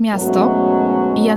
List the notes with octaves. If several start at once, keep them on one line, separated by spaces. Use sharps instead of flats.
G#2 B2 F#3 A3 C#4 D#4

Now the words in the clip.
miasto. I ja